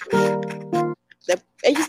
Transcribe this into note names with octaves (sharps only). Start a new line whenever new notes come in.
D#3 G3 A#3 A#4
D#3 A#3 F4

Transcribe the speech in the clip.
pues, ellos